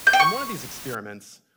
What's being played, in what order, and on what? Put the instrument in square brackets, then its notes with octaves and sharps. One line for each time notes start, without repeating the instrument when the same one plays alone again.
[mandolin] G6
G5
C#6